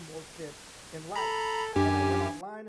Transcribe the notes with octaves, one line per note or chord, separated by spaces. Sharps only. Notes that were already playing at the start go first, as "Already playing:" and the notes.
A4 A#5 B5
F#2 D4 G4 G#5